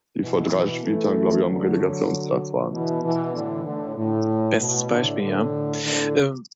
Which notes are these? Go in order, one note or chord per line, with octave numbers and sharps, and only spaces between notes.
B2 E3
B2 E3
E3 A3
D3 F#3
B2 E3
B2 E3
A2 D3
A2 D3
A2
B2
A2 D3
A2 D3
A2 D3